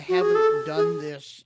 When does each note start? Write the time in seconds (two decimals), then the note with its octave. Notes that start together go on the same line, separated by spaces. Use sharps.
0.08 F#4
0.21 G#4
0.35 A4
0.77 G#4